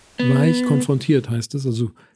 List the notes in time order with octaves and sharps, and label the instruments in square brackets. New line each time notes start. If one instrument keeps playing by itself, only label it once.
[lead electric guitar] B3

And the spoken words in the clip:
weich konfrontiert, heißt es, also